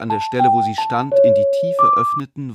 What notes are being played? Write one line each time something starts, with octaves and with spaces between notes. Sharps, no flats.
A5
G5
A5
C#5
D6